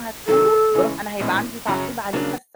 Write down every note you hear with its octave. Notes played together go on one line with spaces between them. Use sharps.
C3 D#3 F#3 A4
C#3 E3 G#3 C#4
A#1 A2 E3 G#3 C4
F#2 C#3 F#3
C#3 F#3 A#3 D4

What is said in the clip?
هتقوله براحتك. أنا هيبقى عندي تعقيب عليه، بس